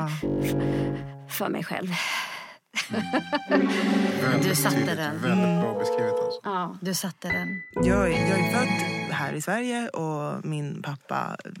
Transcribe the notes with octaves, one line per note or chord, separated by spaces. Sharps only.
G1 C#3
G5
G3 A3 C4 C#4 F#4 G4
D3 C#4 G4 C7
G#4 D#5
A#3 A4 B4
B6
A#1 F3 B3 B4
A2 E3 F#3 A3 G#5 C#7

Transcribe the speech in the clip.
f- för mig själv. Väldigt Du satte tydligt, den. väldigt bra beskrivet alltså. Ja. Du satte den. Jag, är- jag är född här i Sverige och min pappa